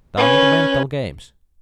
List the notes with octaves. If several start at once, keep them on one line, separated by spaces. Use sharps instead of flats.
C#4 B4